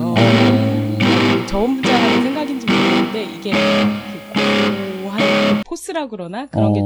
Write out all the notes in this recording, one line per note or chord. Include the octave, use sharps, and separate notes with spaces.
G3 B3 E4 G4 A#4
G3 B3 E4 G4 A#4
G3 B3 E4 G4 A#4
G3 B3 E4 G4 A#4
G#3 D#4 G#4 C#5
G#3 D#4 G#4 C#5
G#3 D#4 G#4 C#5